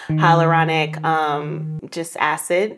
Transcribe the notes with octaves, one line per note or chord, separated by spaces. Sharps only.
D#3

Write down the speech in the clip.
hyaluronic um, just acid.